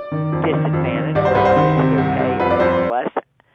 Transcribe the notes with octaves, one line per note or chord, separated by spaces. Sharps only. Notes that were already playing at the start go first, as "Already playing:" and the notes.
Already playing: D5
D#3
F2
D#3
F2
D#3
C2 D5
C5
C2 B4
C5
D#3
C3
C2
C2
F2 B4
D5
F2 C5